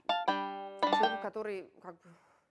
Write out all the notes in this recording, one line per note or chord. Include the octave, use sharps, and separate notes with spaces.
F5 A5
G3 D4 G5 B5
G3 D4 B5
A5
G5